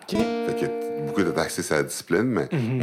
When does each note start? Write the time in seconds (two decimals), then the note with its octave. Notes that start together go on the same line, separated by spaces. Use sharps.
0.15 E4
0.18 A#3 D4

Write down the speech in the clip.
OK. Fait que beaucoup étaient axés sur la discipline, mais Mhm.